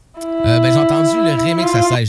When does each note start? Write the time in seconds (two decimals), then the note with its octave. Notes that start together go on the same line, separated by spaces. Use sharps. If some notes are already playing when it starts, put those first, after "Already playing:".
0.20 E4
1.62 F4